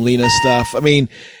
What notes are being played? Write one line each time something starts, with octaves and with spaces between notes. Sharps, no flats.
A#5